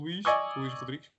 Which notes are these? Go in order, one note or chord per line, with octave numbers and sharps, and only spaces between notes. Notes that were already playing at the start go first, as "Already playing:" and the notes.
D5 D#5 G#5 C#6 D#6 E6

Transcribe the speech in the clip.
Luís, com o Luís Rodrigues,